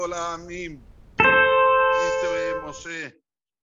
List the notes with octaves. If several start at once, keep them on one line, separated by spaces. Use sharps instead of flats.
A4 C5